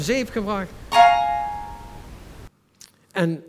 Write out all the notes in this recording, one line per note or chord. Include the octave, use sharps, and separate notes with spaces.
F5 G#5 A#5 C#6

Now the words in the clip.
zeep gebracht. En